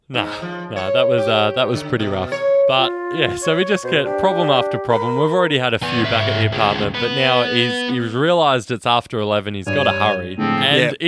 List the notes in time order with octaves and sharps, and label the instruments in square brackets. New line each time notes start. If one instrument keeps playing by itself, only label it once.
[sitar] G#2
F3
C#5
G4
D3
B2
C#5
[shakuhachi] F4
C#5
[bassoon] B2 [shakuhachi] C5
[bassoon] D4 [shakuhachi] G4
[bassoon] A#4 [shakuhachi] B5
[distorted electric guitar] B3 G#5
G#2 E5
D2 G#3
B3 B4
[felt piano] G2 [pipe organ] C#5 G#5
[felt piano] A2 D3 G#3 [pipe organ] F3 C4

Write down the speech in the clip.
Nah, nah, that was uh that was pretty rough. But yeah, so we just get problem after problem. We've already had a few back at the apartment, but now he's he's realized it's after eleven. He's got to hurry, and Yeah.